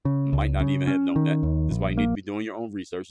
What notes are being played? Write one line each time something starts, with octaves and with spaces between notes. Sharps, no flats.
C#3
C#2
C#3
C#4
D#3
D#2
A#1
A#3